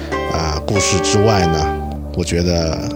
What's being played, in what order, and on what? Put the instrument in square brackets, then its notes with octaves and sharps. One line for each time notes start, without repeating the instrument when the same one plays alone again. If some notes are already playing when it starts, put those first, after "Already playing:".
[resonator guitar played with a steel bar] G4 C5
[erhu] G4 [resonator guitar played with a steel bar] C#5
[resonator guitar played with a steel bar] G5